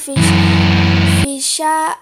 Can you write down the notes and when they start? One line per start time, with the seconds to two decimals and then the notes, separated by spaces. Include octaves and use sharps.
0.17 F#2 E3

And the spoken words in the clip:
fi fisha